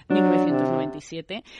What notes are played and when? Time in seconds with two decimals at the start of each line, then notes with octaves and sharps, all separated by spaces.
0.11 F#3 D4
0.50 C3